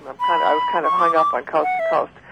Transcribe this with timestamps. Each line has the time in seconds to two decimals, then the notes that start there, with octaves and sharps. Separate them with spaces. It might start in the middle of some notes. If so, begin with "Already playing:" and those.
0.20 B5
0.83 C#6
0.99 D6
1.15 D6
1.63 F#5
1.79 E5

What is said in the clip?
and I'm kind of I was kind of hung up on coast to coast